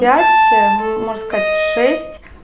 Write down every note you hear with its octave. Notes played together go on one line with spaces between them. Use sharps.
A5
A4
D#5